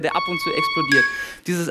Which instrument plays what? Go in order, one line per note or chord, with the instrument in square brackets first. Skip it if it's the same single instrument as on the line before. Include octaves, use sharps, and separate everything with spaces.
[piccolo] C#6
[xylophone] G#6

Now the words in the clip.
der ab und zu explodiert. Dieses